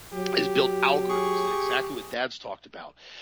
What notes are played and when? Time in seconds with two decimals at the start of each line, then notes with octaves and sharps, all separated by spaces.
0.13 F#3 G4
1.09 G#4 C#6
1.50 G4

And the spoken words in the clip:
is build algorithms and exactly what dad's talked about.